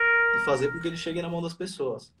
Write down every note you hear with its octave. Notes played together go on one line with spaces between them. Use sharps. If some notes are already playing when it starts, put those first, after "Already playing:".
Already playing: A#4